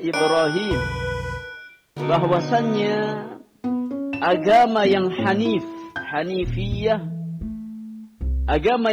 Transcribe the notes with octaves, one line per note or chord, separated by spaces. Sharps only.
D#3 D4 F#6 D7
B1 F2 D3 B4
B2 D3 A3 B3 D#4 A#4
B3
C#4
E7
D#4
E5
G1
F#4
A2
E4
G6
D#1
E3
A3
C2